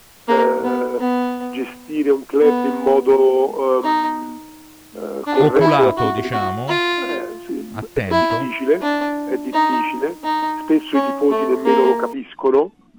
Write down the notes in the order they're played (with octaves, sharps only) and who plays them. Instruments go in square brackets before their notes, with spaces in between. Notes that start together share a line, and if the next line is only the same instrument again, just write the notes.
[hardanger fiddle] A#3
B3
B3
B3
D#4
D4
E4
F#4
F#4
F4
E4
D4
D#4
D#4
C#4
A3
A#3